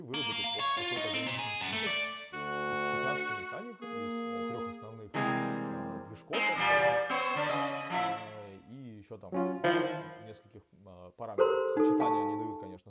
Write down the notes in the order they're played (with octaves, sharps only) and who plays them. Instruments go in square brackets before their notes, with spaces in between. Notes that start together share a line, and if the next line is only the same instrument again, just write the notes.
[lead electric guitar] A#3
A#3
F5
C#5
F4
D#4
C4
A#2
G#4
F#2
A3
D5
[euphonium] D2 [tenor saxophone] F#4
[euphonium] A#3 [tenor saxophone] G#4
[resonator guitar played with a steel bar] C3 E3 G3 G#3 A#3 C4
[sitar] G#3 C4 D#4
E2 A#2 G3
B3 C5 C#5
D3 D4
C#3 D#5
F3 E4 E5
[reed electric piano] F#3 C#4 F4
[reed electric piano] D#3 E4 [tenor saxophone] F3
[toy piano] G4 A4 A#4 C5 A#5 C6
D#4 A4
F5 G#5 A5 C#6